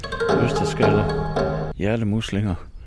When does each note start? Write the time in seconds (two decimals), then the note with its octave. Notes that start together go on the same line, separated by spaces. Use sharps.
0.04 C#5
0.12 C5
0.20 A#4
0.29 D#2 C#3 G#3 C#4 G#4
0.56 G#4
0.82 D#2 C#3 G#3 C#4 A#4
1.10 C#5
1.36 D#2 C#3 G#3 C#4